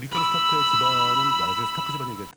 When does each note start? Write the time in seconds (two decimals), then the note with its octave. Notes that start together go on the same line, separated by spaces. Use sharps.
0.11 B5 E6